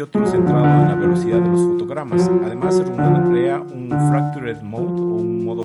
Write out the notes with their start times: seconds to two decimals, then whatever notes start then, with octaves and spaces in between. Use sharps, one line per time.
0.15 G#3
0.25 F#3
0.35 F3
0.46 D3
0.64 D3
0.75 F3
1.04 F3
1.32 F3
2.12 F3
2.19 F#3
2.62 F#3
2.98 D3
3.05 F3
3.91 D3
4.77 F3